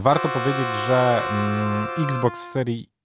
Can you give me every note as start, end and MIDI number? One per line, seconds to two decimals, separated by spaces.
0.13 2.66 65
0.13 2.01 66
0.13 2.22 72
0.13 2.22 86
0.13 2.22 88